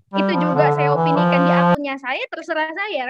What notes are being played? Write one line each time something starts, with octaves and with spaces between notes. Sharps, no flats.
G3
F3
D3
D3
E3
F3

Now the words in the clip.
Itu juga saya opinikan di akunnya saya terserah saya.